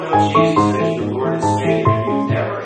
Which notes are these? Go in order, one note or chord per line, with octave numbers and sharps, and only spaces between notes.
G#2 G#5
E3 A3 C#6
G#2 C6
E3 A3
G#2
E3 A3
G#2 A5
E3 A3
A2 C6
G#3 C#4
A2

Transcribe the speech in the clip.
know Jesus as your Lord and Savior, and you've never